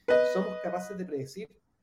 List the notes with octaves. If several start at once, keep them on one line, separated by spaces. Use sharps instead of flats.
B4 D#5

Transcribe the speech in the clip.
somos capaces de predecir